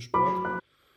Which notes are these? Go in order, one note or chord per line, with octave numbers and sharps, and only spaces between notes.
F#3 B5 D6
F#6